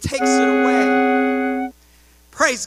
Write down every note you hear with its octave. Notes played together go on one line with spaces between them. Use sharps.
C4 C#4 G#4 F#5